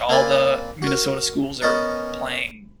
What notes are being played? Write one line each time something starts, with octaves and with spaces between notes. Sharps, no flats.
A#3 C4 A#4 B4 D5 G#5
F#4 A#4
B3 C#4 A#4 D#5 A5 A#5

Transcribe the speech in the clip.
all the Minnesota schools are playing